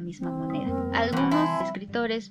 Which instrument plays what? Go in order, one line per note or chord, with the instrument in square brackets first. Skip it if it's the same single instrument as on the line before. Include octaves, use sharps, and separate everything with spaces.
[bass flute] C4
[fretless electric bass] F2 A#3 B3 [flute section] A#4
[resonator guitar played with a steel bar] G#2 B2 [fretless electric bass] E3
[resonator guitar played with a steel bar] E4 [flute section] G#5 A5 C6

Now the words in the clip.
misma moneda. Algunos escritores,